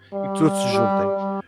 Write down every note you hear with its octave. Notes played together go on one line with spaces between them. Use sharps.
G3
G3
G3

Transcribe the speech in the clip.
e que todos se juntem.